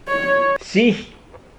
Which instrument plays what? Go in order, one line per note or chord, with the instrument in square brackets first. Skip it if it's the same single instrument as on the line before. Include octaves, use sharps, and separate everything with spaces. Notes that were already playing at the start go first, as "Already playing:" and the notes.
[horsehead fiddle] C#5